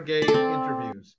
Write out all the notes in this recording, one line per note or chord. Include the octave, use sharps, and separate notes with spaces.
D5
A4
C4